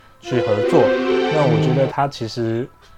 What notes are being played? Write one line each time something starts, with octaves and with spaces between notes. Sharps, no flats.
F4 B4
C4 F#4 G4 C5
G4 A4 F#5 G5
D#3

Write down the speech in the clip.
去合作，那我觉得他其实